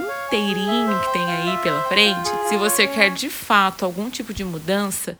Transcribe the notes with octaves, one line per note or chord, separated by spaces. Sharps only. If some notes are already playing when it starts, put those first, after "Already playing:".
Already playing: F5
C#5
G#5
G#4
E5
C5
G5
F4
E5
C5
G5
F4
G#4
F4
C#5
C#4